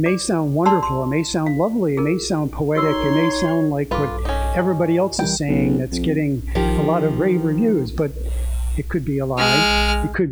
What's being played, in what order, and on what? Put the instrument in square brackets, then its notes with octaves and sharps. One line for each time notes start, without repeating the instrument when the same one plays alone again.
[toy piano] D5 D6
D5 F#5 A5 C6 E6
C6
F5
G#4 A#4
[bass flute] D#4 [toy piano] F#4 E6 [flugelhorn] C#5 [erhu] C6
[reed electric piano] G2 A4 D6 [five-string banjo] F4 B4
[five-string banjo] C#4 D#4
[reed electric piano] E3 G3 A#4 [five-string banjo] G5
[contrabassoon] B1
F2
[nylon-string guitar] D#3 F3 G4
[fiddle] G#3 F6